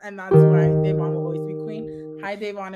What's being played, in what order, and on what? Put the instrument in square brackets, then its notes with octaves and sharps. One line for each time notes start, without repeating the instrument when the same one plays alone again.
[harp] D#3 G4